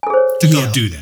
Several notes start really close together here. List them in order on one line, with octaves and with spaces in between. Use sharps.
G#5 A4 G#4 C5 C#5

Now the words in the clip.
to go Yeah, do that.